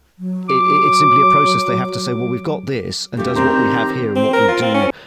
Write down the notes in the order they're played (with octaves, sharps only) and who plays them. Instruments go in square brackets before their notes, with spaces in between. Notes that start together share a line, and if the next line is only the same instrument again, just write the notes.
[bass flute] F#3
[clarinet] D6
[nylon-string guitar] C#3 A3 [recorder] G4
[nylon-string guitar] D#3 C4 D4 [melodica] C5 A#5
[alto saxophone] C4
A#4
F4
C4
C#4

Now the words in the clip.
it's simply a process they have to say, well, we've got this, and does what we have here and what we do